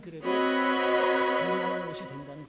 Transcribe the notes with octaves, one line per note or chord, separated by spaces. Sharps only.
C4 F#4 B4 C#5 D#5 B5